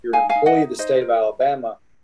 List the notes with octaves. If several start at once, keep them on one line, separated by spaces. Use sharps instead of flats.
D#4 F5 G#5
F5 G#5
D#4
D#5 F#5
D#4
D#4 C5 D#5
A#4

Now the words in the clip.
you're an employee of the state of Alabama,